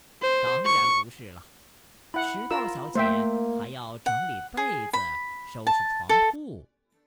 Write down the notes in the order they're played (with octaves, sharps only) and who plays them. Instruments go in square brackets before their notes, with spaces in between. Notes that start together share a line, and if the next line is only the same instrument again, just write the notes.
[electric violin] C5
C#6
[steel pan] E4 F#5 [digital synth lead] B5
[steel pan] F4 A#4 E6
[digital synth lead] A3 [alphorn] A#3 [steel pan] C5 E5 G5
[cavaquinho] F#5
G#4
B5
A5
A4